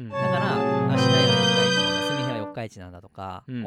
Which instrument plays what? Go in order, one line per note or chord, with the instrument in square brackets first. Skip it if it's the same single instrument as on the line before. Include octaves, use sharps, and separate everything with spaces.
[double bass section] A2 C3 F#3 [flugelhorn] C#5 [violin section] A5
[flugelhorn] G#4
[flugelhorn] C4 [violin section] B4 D#6 G6
[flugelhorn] A#3
D4